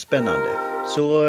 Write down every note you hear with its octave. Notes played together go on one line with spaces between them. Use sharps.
F3 C4 D#4 G4 A#4